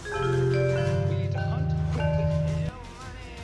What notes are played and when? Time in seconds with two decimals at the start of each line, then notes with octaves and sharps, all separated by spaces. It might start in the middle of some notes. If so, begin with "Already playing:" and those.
0.05 G#4
0.12 F2 C3 F3 G4
0.23 F4
0.33 G4
0.54 D5
0.73 G2 D3 F3
1.35 D#2 D#3
1.98 F2 D#3 D5